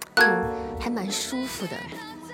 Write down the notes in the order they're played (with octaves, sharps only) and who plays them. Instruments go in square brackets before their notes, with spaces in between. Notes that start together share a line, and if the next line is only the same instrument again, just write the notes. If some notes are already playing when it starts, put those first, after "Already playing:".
[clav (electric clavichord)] A#3 F#4 A4 [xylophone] F#6 G#6